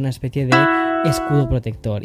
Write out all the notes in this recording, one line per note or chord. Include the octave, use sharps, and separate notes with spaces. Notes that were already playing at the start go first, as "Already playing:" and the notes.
E4 F#4 E5 F#5